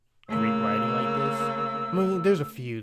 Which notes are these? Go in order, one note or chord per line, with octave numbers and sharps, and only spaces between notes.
C#3 A3 A#3 E6